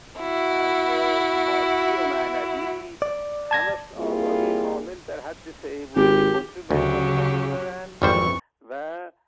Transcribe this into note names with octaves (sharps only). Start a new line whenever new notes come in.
E4 F#4
D5
A5 G#6 A#6
G3 A#3 C4 E4 F4 G#4
G#1 G4
D2 C#3 F#3 G4
G#1 F2 E3 G3 C5 C#6